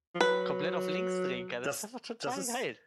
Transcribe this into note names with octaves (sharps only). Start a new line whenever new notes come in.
F3
F#3 B4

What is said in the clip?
komplett auf links drehen kann. Das, das ist einfach total das ist, geil.